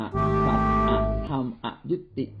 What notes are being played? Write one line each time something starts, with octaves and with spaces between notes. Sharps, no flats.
G#1 A3 G4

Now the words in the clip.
สัตว์อธรรมอยุติ